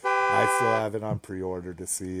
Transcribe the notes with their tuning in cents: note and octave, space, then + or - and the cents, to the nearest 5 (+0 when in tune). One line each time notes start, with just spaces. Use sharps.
G4 +0 B4 +35 G5 +35